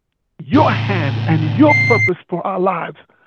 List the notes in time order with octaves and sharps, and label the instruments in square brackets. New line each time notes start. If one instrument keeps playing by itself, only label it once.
[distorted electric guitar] A2 C#3
[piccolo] C7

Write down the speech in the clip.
your hand and your purpose for our lives.